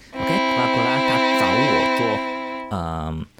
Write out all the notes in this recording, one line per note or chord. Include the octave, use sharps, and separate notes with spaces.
C4 E4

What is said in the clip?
OK，Coca-Cola 它找我做，嗯、